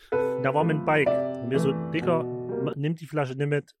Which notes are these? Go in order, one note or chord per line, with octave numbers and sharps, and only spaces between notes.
C3 A4 B4
F3 A3
C3 D5 E5
E3 A3
B2
G3 A#3